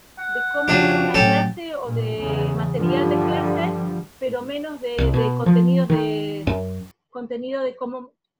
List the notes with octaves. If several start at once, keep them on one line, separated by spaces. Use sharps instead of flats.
F#5
F2 C#3 F3 F#3 D4 G4
A2 F#3 C#4 G4 A4
G2 A#2
E2 C#3
G2 D3 F3 G3
C2
B2
F3
D#3
F#2